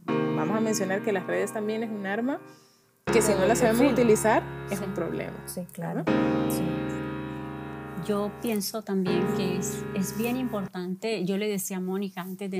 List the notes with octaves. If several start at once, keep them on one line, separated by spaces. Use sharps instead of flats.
C3 D#3 A#3
C#2 C#3 F3
D#2 C#3 G#3 C4 D#4
D#2 C#3 G#3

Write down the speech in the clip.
vamos a mencionar que las redes también es un arma que si no la sabemos utilizar es un problema. Sí, claro. Sí. Yo pienso también que es, es bien importante, yo le decía a Mónica antes de